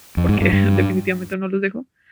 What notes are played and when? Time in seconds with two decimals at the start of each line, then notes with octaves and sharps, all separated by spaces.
0.17 F2
0.29 G#2
0.41 G2
0.53 G2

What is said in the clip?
porque definitivamente no los dejó,